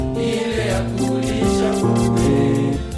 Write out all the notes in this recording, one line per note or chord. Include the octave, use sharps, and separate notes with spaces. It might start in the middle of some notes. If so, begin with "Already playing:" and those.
Already playing: C3
A#3
A#2
C4
G3
A#2
C#3